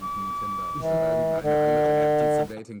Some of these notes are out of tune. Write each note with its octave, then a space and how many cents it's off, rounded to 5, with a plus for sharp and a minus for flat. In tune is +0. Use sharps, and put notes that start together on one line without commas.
D6 -35
E3 -35
D3 +40